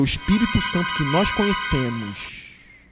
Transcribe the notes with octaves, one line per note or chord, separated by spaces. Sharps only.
B5 C6 D#6 F#6 G6 C#7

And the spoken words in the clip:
o Espírito Santo que nós conhecemos